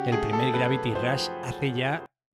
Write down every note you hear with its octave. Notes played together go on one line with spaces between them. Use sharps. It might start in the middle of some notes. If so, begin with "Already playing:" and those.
Already playing: C#3 F#4 G4
A3 G#4
A4
F#2 B4
F3 C5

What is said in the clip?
el primer Gravity Rush hace ya